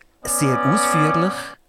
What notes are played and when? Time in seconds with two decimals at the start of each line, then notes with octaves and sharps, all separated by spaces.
0.24 B3 C#4 D5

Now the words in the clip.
sehr ausführlich